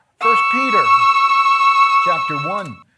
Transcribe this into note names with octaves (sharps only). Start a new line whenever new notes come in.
C#6 E6